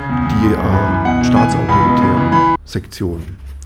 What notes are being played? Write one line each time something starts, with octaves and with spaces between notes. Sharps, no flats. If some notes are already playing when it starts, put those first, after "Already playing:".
Already playing: C#3
E2
E2
D3
F#2
F#2 B4
E3
B2 F#5
B2
E3 G#5
E3
C#2 B5
B2
C#3
E3
E3 B5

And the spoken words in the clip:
die äh, staatsautoritären Sektionen.